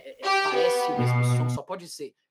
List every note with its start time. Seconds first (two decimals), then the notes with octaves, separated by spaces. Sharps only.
0.24 G4
0.54 B3
0.95 B2